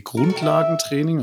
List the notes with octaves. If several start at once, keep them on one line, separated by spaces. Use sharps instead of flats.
A#4
A4
F#4
G5
E5